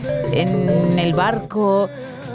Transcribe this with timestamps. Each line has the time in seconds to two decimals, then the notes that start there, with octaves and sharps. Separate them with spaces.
0.09 D3 D5
0.24 C3 F4
0.39 F5
0.49 D3 G#4
0.68 D#3 D5
0.84 F4
0.98 F5
1.13 G#4
1.29 G5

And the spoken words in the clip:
en el barco,